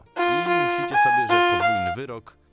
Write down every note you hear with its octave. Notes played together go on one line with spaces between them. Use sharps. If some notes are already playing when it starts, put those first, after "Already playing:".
F4
F4
G#5
F4
F5